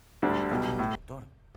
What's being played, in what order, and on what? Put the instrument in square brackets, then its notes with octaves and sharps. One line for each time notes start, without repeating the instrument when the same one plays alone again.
[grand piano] D2 D3 G3 D4
B1 B2 G3
A2